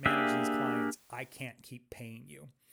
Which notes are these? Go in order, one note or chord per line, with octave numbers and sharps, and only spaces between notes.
A#3 D4 G4 G#4 E5